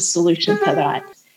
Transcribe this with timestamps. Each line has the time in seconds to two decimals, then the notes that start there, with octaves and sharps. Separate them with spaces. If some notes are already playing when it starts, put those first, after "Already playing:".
0.47 G#4
0.61 G4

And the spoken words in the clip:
solution to that.